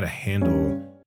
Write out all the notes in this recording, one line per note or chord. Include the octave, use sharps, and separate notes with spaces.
G2 G3 C#4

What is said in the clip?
to handle